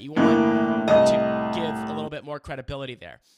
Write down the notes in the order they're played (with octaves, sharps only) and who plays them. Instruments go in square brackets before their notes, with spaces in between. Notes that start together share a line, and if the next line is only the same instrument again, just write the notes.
[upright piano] G1 E3 A#3 [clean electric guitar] A2
[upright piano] C2 [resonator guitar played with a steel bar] D#5